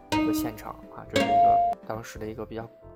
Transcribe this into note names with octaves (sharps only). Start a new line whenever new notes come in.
D#4
C#4
A#3